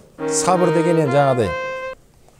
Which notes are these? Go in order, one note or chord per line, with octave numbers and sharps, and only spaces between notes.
D#3 C#4
D#4 A#4
F4
C5